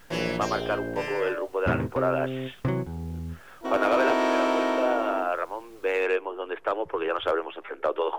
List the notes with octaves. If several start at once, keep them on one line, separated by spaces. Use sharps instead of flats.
A#1 E3 F#3
C4
D3
E2 A2 C3 D#3
C3
C3 E3 F#3
E2
C4 D#4 E4 F#4 A4 A#4